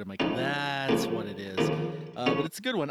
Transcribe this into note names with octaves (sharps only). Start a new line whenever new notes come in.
C#2 C#3 F3 D#4
C#2 C#3 F3 A#3
D#2 C#3 F3 A#3
C#3 F3 C#4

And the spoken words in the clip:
I'm like, that's what it is. Uh, but it's a good one.